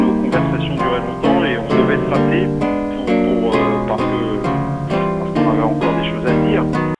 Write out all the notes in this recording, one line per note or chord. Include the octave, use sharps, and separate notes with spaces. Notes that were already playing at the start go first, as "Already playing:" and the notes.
Already playing: G3 A#3 D#4 G#4 C5
F2 C#3 E3 A3
C2 C3 F3
C#3 F3 A3 C#4
C#2 C3 D#3 F#3 A3
D3 G3 A#3
G#3 B3 D4
F#3 A#3 D4
B2 G#3 C#4 F4 G#4
B2 G#3 C4 D#4
D2 C#3 F3
E3 G3 C4 F4
D3 F3 A#3 D#4
E3 G#3 C#4 F4 G#4
D#2 D#3 G3 A#3 D#4
D#3 F#3 B3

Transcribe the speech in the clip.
nos conversations duraient longtemps et on devait se rappeler pour, parce parce qu'on avait encore des choses à se dire.